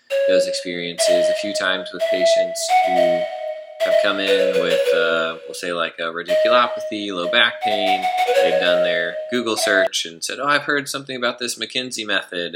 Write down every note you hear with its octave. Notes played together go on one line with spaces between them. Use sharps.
C#5
E5
D#5
E5
F#5
E5
D#5
E5
D#5
B4
C#5
B4
C#5
B4
D#5
D#5
F#5
E5
F#5
F#5
F#5
B4
C#5
D#5
D#5
F#5
E5